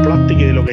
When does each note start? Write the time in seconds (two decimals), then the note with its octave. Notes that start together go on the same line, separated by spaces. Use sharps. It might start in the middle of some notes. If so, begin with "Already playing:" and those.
Already playing: E2 E3 D#4
0.15 C3
0.35 E2